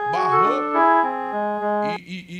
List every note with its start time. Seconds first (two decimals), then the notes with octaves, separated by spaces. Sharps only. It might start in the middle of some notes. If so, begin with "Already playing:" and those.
Already playing: G#4
0.17 F#4
0.32 A4
0.45 D4
0.74 E4 G#4
1.03 C4
1.32 G#3
1.61 G#3